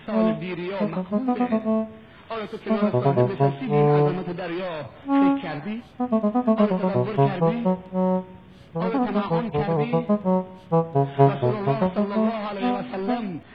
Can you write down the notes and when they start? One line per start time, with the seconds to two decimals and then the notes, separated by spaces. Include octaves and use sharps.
0.09 A3
0.81 G#3
0.96 F#3
1.12 G#3
1.28 B3
1.40 B3
1.51 A3
1.63 A3
2.70 A3
2.82 G#3
2.93 B2
3.05 C#3
3.17 B2
3.40 C#3
3.64 D3
5.05 C#4
6.00 B3
6.12 A3
6.23 G#3
6.35 B3
6.47 A3
6.59 G#3
6.71 F#3
6.83 F#3
6.95 B2
7.18 C#3
7.41 E3
7.65 F#3
7.89 F#3
8.75 E3
8.83 F#3
8.94 C#4
8.99 B3
9.15 G#3
9.30 E3
9.54 D3
9.68 E3
9.77 D3
9.93 E3
10.09 G#3
10.24 F#3
10.72 E3
10.95 C#3
11.19 C#3
11.42 B2
11.67 C#3
11.82 F#3
11.98 G#3
12.13 A3
12.61 B3
13.08 B3